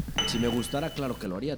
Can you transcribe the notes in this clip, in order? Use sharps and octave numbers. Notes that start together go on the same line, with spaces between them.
F#7